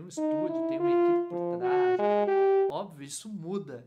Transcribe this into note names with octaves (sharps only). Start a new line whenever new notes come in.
D#4
E4
F4
F3
F#4
G#3
G4